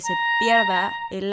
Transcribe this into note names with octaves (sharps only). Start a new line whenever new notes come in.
A#5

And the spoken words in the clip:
se pierda el